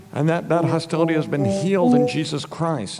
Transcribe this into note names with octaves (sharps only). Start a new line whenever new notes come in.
E3
E3
G3
B3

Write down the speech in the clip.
And that, that hostility has been healed in Jesus Christ.